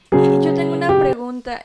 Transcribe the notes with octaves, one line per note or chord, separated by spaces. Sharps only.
C#3 F#3 G#4
G4